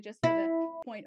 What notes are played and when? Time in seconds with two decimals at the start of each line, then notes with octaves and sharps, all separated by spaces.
0.24 E4